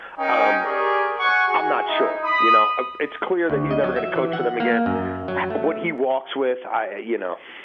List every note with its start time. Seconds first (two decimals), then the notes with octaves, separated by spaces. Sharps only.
0.18 C#4 D#4 A#4 G5
0.64 G4 G#4 A#4 D5 C#6
1.18 F#5 G#5 C#6
1.47 F#4 G#4
1.88 D#4 E4
2.24 B5 D#6
3.50 D2
3.71 D#5
3.84 F#3
3.96 E5
4.16 E3
4.33 F#5
4.60 A#3
4.86 F#2
5.28 F#3
5.50 A3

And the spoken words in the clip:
Um, I'm not sure. You know, it's clear that he's never going to coach for them again. What he walks with, I you know,